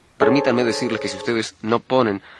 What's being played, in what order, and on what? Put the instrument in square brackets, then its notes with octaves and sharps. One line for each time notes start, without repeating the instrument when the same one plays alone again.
[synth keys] D4 G#4 A4 C5 C#5 A5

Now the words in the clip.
permítanme decirles que si ustedes no ponen